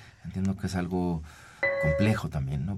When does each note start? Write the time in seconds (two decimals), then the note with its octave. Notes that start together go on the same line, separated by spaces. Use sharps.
1.63 C#5 B6